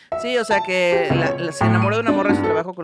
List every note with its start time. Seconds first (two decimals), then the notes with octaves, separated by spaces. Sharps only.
0.12 E5
0.51 A5
0.92 G4
1.10 C#2
1.25 C#5
1.61 A2
1.82 D#7
2.08 D4
2.29 G2
2.43 A4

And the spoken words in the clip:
Sí, o sea que la- la- se enamoró de una morra de su trabajo con